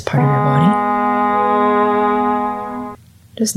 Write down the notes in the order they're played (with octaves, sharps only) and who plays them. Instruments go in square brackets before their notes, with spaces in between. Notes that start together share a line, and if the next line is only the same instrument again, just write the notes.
[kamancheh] G#3 [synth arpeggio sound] B3